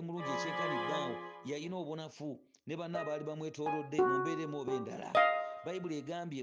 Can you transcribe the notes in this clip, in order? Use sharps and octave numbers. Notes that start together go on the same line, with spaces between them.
F3 G#4 D5 G#5 B5 C6
D#5
G#5
F#4
G4
D#5 F5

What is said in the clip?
mulungi ekyenkanidde awo yalina obunafu ne banna abaali bamwetoolodde mu mbeera emu oba endala. Bayibuli egambye